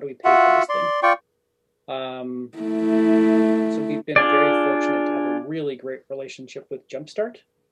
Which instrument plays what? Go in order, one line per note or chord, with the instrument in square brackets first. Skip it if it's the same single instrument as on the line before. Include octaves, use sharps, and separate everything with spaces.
[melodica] F4 F#4 E5 F#5
D5 C6
F4 D5 G5 C#6
[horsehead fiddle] A3 E4
[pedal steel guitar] D4 F4 G#4 D5